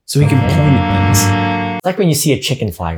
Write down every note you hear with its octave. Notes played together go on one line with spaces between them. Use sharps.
G#2 D3 F#3 A#3
F#2
F#2
G2
G#2